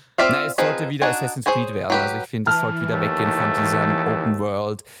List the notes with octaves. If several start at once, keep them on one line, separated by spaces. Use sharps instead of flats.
C4 F4 D5 E5 F5
F3 C4 D#4 G#4 B4
D4 D#4 F#4 F#5 G#5
G#4 C5 C#5 G#5
F#3 G4 B4
E3 A5 F6
D#2 A3